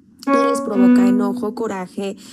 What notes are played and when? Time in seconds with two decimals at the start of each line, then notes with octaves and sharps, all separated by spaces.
0.28 C#4
0.75 B3